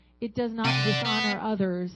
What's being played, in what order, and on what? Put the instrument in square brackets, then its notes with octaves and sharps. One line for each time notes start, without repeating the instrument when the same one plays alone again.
[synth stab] C3 D#7 [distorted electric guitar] D5 F#5
[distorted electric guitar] B3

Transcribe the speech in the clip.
It does not dishonor others.